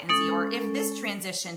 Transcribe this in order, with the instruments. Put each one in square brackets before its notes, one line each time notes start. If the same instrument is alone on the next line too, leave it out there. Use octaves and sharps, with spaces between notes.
[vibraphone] G#3 C#4 A4 [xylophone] D#6 D7